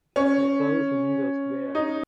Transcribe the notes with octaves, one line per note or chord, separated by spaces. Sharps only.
C#4
D#4